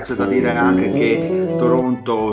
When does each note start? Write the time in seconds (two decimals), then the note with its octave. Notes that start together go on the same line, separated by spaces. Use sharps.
0.18 G2
0.39 E2
0.60 F#2
0.81 G2
0.93 C#3
0.98 D3
1.14 E3
1.29 F#3
1.45 E3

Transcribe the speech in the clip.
c'è da dire anche che Toronto